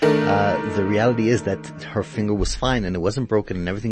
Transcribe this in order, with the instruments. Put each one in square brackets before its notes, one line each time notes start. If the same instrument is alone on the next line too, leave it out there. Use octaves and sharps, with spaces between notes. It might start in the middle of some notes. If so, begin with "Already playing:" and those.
[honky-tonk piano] D#3 A3 D4 A#4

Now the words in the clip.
uh, the reality is that her finger was fine and it wasn't broken and everything